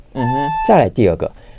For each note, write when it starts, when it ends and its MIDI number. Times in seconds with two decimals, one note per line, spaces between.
0.19 0.78 81